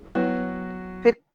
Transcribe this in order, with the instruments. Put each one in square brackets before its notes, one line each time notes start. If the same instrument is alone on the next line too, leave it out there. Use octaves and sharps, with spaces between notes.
[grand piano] F#3 F#4 [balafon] B3 E4 B4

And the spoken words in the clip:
फिर